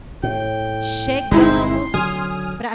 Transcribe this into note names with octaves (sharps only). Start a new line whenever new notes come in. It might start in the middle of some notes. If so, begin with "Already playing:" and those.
A2 G5
G1 A#2 G#3 D#4 E4 C6
D3 F#3 G#5 D#6 F6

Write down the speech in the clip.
Chegamos para